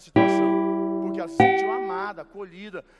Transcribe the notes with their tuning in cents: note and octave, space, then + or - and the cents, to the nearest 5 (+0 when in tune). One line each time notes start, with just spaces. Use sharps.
G3 -35 E4 +5 G4 +0
G4 -25 F#5 +30